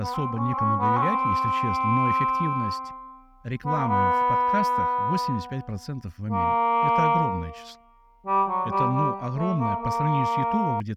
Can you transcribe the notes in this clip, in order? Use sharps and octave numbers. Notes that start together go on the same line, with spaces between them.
B3
C4
C#4
C4
C#4
B3
C#4
C4
B3
A#3
B3
A#3
G3
F#3
G3
G3
A3
A#3
A#3